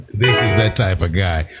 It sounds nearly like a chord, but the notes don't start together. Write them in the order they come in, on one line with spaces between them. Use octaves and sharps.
B4 G#4 E4 F#4 A#4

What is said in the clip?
This is that type of guy.